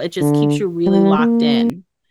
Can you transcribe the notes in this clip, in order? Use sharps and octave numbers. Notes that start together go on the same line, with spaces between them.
D3
G3
A#3